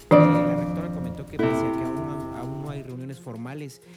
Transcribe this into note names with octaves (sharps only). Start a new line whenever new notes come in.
F2 D#3 E3 D4 D5
C3 E4 A4